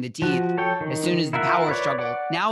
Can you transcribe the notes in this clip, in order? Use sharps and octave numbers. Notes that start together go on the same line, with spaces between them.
F3 F#4
A4 C#5 G5
D#3
E4 F4 A#4 E5 F#5
B4 C#5 D5
D5 F#5 D6